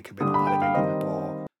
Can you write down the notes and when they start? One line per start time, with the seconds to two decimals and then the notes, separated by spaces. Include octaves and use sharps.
0.20 D3 G3 D4 D#6
0.34 B5
0.47 G5
0.62 F5
0.74 D#3 G3 C4 D#5